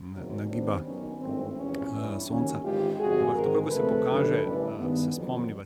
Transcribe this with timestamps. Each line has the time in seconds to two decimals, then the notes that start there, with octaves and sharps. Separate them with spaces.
0.13 F#1 E2 C3 D#3 F#3
0.49 D#2 D#3 G3 B3 C4 D4
0.85 F#1 F#2 D#3 F#3 B3 C#4
1.20 G#1 G2 E3 A3 C4
1.56 E2 C3 F3 C#4
1.93 G2 E3 G3
2.28 D#2 D3 F#3 C#4
2.63 G#1 G#2 E3 G#3 F4 G4
2.99 G1 F2 C3 F#4 G#4
3.35 G#2 D#3 G#3 C4 G#4 A#4
3.71 D2 C3 F3 A3 A4 B4
4.07 F#2 D3 G3
4.43 A1 G2 E3
4.78 G2 D#3 G#3 B3
5.15 F2 D3 F#3 A#3